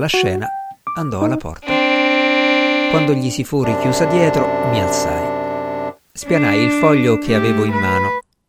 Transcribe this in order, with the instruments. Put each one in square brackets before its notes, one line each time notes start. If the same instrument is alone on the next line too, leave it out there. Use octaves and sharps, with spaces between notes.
[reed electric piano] F#4
G5
D6
D#4
[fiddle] C4 D4
[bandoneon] F#2 C3 D4
[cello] D4
A3 G4
B4